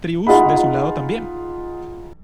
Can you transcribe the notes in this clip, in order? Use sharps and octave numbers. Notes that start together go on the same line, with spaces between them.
D#4 F4 G#4 F#5 B5